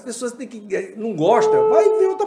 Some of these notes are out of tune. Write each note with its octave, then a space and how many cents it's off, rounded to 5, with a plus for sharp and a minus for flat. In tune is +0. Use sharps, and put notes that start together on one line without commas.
A4 -25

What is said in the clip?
pessoas têm que. Não gosta, vai ver outra